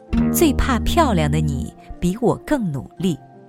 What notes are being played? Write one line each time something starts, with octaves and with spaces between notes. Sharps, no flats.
D#2 A#3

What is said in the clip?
：“最怕漂亮的你比我更努力，